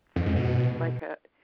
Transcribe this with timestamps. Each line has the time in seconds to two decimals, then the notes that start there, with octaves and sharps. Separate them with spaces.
0.16 F2
0.26 G#2
0.36 B2